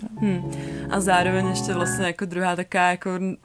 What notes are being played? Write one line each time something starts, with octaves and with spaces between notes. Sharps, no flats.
C#2 A5
C#3 E3
C#2
C#3 E3
B2 A5
G#3 C#4 C#6
B2 F#6
G#6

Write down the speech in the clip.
No. Hmm. A zároveň ještě vlastně jako druhá taká jako